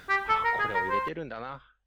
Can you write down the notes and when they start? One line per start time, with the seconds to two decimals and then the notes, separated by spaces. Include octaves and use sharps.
0.09 G4
0.29 A4
0.45 A#4
0.59 G#4
0.74 A#4
0.90 C5